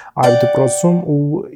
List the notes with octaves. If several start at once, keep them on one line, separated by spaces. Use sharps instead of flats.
D5 F#5 G5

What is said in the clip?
այբ դպրոցում ու